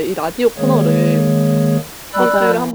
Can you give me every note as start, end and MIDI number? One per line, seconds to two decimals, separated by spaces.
0.58 1.77 51
0.58 1.77 56
0.58 1.77 58
0.58 1.77 68
0.58 1.77 73
2.13 2.52 74
2.13 2.52 83
2.13 2.52 88
2.13 2.52 90